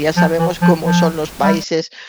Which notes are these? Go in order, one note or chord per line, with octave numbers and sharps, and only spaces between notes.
F3
E3
F3
F3
G3